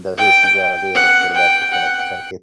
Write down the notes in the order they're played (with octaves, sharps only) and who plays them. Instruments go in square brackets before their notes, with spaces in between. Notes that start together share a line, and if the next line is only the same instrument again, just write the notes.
[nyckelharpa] G5
F#5
G5
F#5